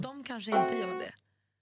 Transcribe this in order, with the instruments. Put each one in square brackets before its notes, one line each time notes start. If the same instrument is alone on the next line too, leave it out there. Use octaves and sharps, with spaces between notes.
[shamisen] A3 C4 G5 [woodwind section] F#4